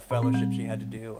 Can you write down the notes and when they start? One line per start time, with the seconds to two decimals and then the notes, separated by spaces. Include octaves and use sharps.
0.11 A#2
0.23 C4
0.34 G3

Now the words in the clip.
fellowship she had to do